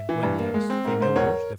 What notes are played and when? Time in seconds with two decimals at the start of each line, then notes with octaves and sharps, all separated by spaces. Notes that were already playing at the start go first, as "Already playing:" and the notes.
Already playing: E5
0.09 E3
0.23 G2
0.39 A#3
0.54 G#3
0.70 C4
0.85 G#2 A#4
1.00 G#2 C5
1.16 E2 A#4 C#5